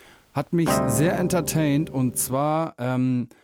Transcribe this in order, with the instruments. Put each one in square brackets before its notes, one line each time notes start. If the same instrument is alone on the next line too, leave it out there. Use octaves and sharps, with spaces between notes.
[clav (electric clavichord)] D2 C3 G3 C5 D#5 E5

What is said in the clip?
Hat mich sehr entertained und zwar, ähm,